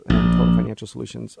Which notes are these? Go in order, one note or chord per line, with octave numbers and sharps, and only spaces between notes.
A#1